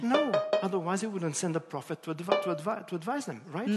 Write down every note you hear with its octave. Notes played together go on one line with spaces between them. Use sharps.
D5
D#5
D#5
D5